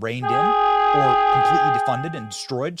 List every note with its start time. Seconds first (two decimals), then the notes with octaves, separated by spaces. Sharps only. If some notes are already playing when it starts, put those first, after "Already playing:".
0.23 G#4 G5